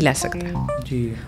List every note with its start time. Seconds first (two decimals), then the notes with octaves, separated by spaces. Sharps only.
0.22 F4
0.34 F3
0.55 C2
0.69 D5